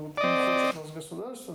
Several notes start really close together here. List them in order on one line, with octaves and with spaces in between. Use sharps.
D5 D#5 C4